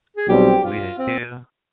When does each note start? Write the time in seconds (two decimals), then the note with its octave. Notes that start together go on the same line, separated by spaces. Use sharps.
0.16 G#4
0.28 B1 B2 G3 C4 G4
0.64 F4
0.98 C4